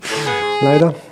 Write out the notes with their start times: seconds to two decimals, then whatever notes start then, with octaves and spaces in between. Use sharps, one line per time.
0.09 A2
0.25 B3 G#4
0.41 G#2